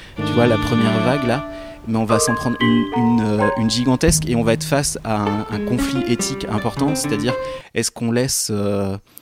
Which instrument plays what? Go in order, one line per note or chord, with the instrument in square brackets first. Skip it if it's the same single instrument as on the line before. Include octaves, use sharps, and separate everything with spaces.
[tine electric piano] G#2 D#3 A3 [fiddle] D4 D5
[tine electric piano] E5
[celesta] A4 A#4 D#5 C6 D6 D#6
C6 G#6
D4 G4 C6 B6 F#7 G7
A4 F#5 A#5
C#5 G5 A#5 C6 G#6
[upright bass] D#3
[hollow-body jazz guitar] A4
G#3
C#4
F4
G3
D5
C#3
C4
D3
C5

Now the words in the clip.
tu vois la première Mm. vague là. Mais on va s'en prendre une, une, euh, une gigantesque et on va être face à un, un conflit éthique important. C'est-à-dire est-ce qu'on laisse euh,